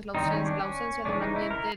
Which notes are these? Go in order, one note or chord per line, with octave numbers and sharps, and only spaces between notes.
D#3 G3 C4 D#4
C#4
D4
C#4
C#3 E3 G#3 C#4 D4
D#4
E4
A#4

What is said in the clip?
es la ausencia, la ausencia de un ambiente